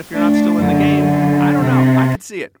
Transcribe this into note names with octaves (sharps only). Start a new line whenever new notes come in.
A3 D4
F#2 D3
C3